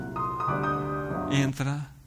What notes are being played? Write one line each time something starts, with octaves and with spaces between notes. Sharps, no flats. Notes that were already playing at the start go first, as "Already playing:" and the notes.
Already playing: C2 A#2 F#3 F#6
C6 D#6
D#6
D2 D3 G3 D6 F#6
D#6 G6
G1 G2 F#3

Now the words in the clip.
entra